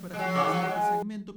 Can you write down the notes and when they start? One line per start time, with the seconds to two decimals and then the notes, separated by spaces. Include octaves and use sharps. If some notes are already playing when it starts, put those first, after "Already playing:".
0.13 G#3
0.19 F#3
0.35 C#3
0.44 D#3
0.52 F3
0.61 F#3
0.68 G#3